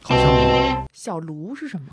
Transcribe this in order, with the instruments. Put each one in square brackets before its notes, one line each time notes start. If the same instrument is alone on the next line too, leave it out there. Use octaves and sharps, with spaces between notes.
[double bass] C2 [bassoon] B2 [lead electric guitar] C4 [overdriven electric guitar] A5